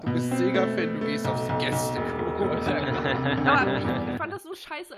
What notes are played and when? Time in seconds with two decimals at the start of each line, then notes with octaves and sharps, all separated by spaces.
0.07 B2
0.31 C4
0.54 A3
0.78 A3
1.01 A3
1.25 B1
1.49 B1
1.72 B1
1.96 E1
2.19 E1
2.44 E1
2.66 D2
2.91 E1
3.14 C3
3.38 D2
3.61 G3
3.85 E2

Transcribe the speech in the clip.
Du bist Sega-Fan, du gehst aufs Gästeklo. Aber ich, ich fand das so scheiße.